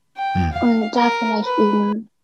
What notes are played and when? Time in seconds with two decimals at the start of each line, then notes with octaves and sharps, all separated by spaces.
0.17 G5
0.53 F5
0.96 A#4
1.43 B4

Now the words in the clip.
mhm. und da vielleicht üben.